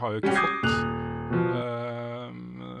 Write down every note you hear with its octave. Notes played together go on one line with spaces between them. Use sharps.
G3 C#4 F#4 G4
D6 D#6 G6 G#6 A#6 C7
D#1 D#6 F#6 F7
B2 F3